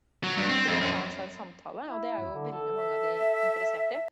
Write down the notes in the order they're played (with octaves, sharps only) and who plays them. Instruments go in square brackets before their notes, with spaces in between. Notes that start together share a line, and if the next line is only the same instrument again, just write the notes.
[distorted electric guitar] F#3
G2
C4
F2
F#2
[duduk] E4
D3
A4
[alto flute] E5